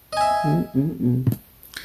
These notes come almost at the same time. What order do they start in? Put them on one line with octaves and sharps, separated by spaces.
D#5 G#5 E5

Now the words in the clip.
Mm-mm-mm.